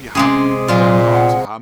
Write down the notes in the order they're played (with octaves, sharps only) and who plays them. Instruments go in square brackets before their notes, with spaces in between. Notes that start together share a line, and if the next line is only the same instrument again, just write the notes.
[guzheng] C3 G#3 G#4 [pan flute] C#4
[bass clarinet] A#2 [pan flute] F#3 [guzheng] G#3 F4
[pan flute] F#5